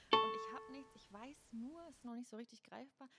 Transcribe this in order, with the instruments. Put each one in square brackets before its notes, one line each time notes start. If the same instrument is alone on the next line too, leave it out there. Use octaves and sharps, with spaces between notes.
[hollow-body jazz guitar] A4 [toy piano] C#6